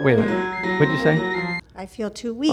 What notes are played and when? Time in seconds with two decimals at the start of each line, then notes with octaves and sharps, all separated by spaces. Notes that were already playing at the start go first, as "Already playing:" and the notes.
Already playing: G#6
0.09 A#3
0.18 G#3
0.28 F#3
0.53 C7
0.63 F#3 A#6
0.81 C4
1.00 A#3
1.17 F#3
1.34 F3 C7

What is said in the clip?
Wait a minute. What'd you say? I feel too weak.